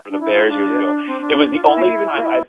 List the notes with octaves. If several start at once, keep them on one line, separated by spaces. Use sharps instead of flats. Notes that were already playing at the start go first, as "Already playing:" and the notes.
D4
E4
F4
D4
C4
D4
F4
E4
F4
E4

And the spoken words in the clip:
for the Bears years Yeah. ago, it was the only even time try. I've.